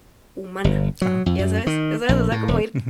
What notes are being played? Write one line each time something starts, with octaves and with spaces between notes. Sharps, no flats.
G1
F#3
F2
F#2
D#3
A#1
A2
E1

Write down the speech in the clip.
humana. Ya sabes, ya sabes, o sea, como ir